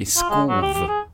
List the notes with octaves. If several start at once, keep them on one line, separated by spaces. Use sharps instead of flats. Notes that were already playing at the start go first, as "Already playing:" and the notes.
F4
G#3
F#3
G4
G4
G#4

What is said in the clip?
i skov,